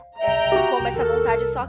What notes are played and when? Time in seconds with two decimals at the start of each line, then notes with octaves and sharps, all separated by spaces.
0.19 E5 G5 A#5
0.52 F#4 G4
0.95 A4 A#4